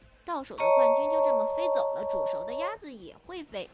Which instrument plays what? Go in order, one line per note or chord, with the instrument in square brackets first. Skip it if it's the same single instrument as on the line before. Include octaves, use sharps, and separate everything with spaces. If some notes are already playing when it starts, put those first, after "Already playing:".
[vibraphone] C#5 D#5 A5 A#5 C#6